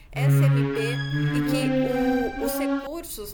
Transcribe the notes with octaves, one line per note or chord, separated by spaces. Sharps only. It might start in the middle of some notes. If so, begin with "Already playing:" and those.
C#3
G#6
D3
C4
G5
C#4